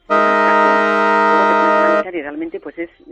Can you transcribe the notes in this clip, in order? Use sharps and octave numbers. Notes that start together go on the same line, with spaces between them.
G#3 D#4 A#4 D#5 E5